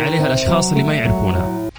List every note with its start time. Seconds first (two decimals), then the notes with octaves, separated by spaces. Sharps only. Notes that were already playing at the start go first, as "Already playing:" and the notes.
Already playing: D#3
0.19 C3
0.47 F#3
0.75 A3
1.04 F#3
1.33 A2